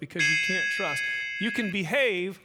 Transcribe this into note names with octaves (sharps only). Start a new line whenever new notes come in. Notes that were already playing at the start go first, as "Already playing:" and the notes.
G#6 C7 C#7 D#7 E7 F#7